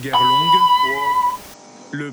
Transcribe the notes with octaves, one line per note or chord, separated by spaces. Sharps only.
B5